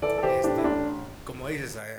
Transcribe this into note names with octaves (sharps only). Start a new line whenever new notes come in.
E3 A4 D5
A4
E3 G4 C5
A2 D4 G4
E4
A1 D4